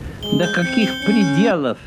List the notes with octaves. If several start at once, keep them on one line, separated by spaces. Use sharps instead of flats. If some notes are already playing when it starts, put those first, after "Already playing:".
G#3 G7
G6
C4 C#7
G7
C#4 C#7
G6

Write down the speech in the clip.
до каких пределов